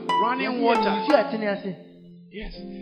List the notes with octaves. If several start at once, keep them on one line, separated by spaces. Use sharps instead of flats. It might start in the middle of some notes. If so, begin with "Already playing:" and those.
B5
A4
C#4